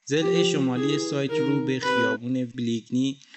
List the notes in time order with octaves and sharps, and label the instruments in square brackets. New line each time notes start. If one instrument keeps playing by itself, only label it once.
[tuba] F3 [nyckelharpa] G4
[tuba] E3 [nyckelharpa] G#4
[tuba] D#3 [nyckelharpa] A#4
[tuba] C3 [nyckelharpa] B4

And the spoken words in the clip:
زل شمالی سایت رو به خیابون بلیگنی